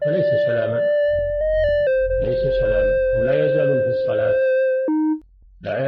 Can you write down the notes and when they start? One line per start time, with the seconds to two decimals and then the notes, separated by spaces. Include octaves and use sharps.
0.02 D5
1.41 D#5
1.64 D5
1.87 C5
2.10 C5
4.88 D#4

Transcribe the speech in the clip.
فليس سلاما. ليس سلاما. هم لا يزالون في الصلاة. لا